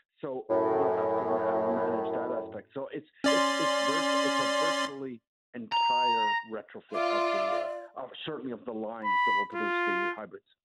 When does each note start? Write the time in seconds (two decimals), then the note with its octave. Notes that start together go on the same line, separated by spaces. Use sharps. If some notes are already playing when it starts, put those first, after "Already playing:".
0.50 F#2 A2
3.24 C#4 D5 C6
5.72 A#5
6.94 F4 D5 E5 D6
9.04 B5
9.54 F4